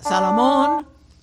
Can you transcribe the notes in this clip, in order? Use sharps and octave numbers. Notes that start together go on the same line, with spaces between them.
D4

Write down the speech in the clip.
Salomón,